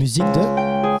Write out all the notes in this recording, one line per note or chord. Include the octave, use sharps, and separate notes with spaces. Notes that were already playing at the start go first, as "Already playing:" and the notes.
C#2
G5
G#4